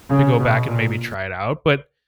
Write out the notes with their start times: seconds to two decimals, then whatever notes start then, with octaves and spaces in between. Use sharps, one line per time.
0.08 C#3
0.38 B2
0.67 A#2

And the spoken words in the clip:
to go back and maybe try it out, but